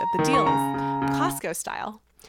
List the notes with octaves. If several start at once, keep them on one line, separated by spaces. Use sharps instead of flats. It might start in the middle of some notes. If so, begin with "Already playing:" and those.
Already playing: A#5
D#3
C#6
C#3 A#5
C#3
C#3